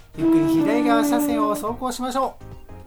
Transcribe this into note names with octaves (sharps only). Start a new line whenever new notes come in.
E4
D4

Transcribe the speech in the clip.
ゆっくり左側車線を走行しましょう。